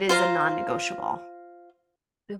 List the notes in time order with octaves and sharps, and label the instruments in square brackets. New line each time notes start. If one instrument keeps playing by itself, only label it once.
[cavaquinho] F4 C5 F5 A#5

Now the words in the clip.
is a non-negotiable. I